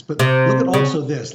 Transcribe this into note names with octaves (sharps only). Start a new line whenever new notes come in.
C3
C#3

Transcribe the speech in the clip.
But look at also this.